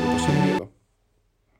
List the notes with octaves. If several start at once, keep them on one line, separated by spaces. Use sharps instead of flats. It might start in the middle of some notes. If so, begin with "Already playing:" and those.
Already playing: E2 B3 A5
D3 F#3